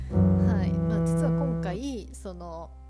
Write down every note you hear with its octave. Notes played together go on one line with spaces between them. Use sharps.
F#2 E3
E3